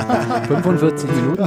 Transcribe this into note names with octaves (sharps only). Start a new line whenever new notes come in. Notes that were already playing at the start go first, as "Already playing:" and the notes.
Already playing: A2
A#2
D3
D3
E3